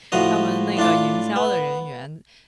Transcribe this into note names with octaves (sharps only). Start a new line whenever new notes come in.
A2 F3 F#4 D#5
A2 D4 F4 D6
B3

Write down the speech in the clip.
他们那个营销的人员。